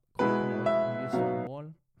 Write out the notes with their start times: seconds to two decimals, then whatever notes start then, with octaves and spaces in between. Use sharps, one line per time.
0.19 B2 G#3 B3 E4 B4
0.66 E5
1.13 B2 F#3 B3 D#4 F5